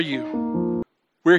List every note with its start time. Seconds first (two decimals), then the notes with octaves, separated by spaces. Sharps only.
0.12 D#4
0.33 A#3
0.54 F3